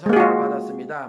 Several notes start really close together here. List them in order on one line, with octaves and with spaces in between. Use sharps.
G#3 A#3 G#4 F#4 F4